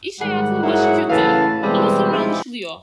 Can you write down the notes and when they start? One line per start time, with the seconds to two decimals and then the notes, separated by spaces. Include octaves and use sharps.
0.20 G#2 D#3 G3 G#3 F#5
0.63 G#2 F#3 A#3 E4 G#4 F#5
1.10 A2 C#3 E3 F5 A5
1.63 B2 E3 G3 G#3 C4
2.10 F3 G#3 C4 D#4 E4 G4